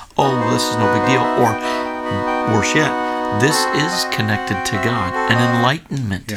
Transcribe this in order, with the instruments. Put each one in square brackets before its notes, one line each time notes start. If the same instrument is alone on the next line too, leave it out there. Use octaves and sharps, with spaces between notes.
[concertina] B3 D#4 F#4 D#5
C5
B4
C5
E5
G5
E5
G5
B5
G5
F#5
C4 F#4 A4
A4
D#5
F#5
G5
E5
C5
A4
D#5